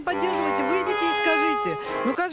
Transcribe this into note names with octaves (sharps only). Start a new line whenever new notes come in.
G2
G#4
D#3 E3 A3 C4 E4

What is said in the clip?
поддерживаете, выйдите и скажите. Ну как